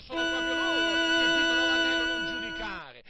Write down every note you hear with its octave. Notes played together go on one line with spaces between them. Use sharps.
E4 F#6